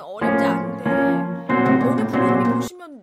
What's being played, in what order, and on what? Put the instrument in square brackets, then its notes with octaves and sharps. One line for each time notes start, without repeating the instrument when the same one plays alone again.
[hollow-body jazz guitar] A2 [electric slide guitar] F3 A#3 C#4
[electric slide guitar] F3 A#3 C#4
[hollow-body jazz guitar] A#2 [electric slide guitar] F#3 C4 F#4 C5
[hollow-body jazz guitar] A2 C3
A#2
A2
[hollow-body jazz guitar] A#2 [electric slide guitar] F#3 C4 F#4 C5
[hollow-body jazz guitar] A#2
A#2